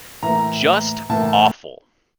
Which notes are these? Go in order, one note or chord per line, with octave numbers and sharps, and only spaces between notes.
A2 E3 A#3 A#5
A2 E3 A#3 A5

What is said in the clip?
Just awful.